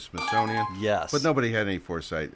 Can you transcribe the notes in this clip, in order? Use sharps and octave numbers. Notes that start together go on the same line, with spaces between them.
D6
G#5
B5
G#5
C6